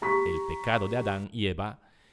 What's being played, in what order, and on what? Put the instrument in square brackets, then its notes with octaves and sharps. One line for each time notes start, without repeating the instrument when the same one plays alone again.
[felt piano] G4 A#5 C#6 B6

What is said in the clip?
el pecado de Adán y Eva,